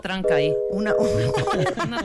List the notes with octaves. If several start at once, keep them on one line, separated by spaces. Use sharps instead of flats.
G#4 B4 D#5
G#4 B4 D#5
F#4 C#5